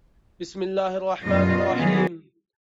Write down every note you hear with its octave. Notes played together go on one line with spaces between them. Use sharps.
F#2 B2 F4 D#5
D#3 E3 F#3 B3 G#4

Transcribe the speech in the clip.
بسم الله الرحمن الرحيم